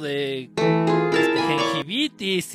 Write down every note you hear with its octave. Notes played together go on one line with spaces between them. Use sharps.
E3 A3
F4 G#4
E4 A#4 A5
A#3 G#5 B5
C#5 D5 C#6 D6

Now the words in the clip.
de este gingivitis